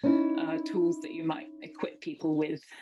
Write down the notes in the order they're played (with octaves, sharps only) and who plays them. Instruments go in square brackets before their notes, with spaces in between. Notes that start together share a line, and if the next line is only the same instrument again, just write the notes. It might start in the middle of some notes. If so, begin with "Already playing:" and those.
[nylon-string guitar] C#4 D#4 E4